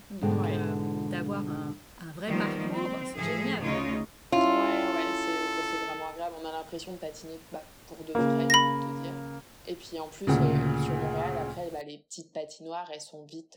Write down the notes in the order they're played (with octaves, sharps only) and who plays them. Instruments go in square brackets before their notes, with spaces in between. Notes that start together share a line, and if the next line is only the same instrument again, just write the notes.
[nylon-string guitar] G#2 B2 D3 G#3 G5
[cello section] D#3 F3 G3 A#3 B3
C4
A2 F3 G#4 A4
D2 C#3 D#4 F4 C#5 D#5
[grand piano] C#4 E4 [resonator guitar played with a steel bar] F4 [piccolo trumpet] A4
[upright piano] C#3 A#3
[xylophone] B5 A#6
[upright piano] D2 A#2 C#3